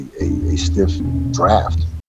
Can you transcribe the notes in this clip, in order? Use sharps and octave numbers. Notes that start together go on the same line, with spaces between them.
E2 D4
E2
C#4
E2
D4
E2
C4
B2 C#4
B2
E2
E2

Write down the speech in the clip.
a, a, stiff draft.